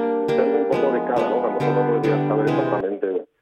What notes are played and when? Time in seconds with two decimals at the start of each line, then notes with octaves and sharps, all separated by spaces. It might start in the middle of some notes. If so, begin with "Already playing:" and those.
Already playing: G3 A#3 D4
0.28 G3 A#3 D4
0.72 F3 G#3 B3
1.16 F3 G#3 B3
1.60 D3 G3 B3 D4
2.03 D3 G3 B3 D4
2.47 C3 E3 G#3 C4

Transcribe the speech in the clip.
tengo un poco de cada, ¿no? Que a lo mejor no podría saber exactamente